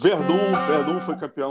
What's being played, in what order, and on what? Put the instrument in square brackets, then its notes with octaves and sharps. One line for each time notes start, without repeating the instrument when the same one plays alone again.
[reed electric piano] F#3 [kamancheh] C4
[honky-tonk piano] F#5 D6 F6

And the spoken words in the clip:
Verdun, Verdun foi campeão